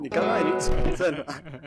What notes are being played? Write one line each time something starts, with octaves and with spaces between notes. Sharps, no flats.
F#3 G#3 B3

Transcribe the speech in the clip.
你刚刚已经重振了。